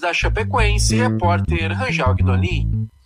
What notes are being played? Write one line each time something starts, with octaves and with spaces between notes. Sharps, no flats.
A1
G2
A1
A2
G2
D#2
G2
E3
F#2
F#2
A1
A2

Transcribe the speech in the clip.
da Chapecoense, repórter Rangel Gnolin.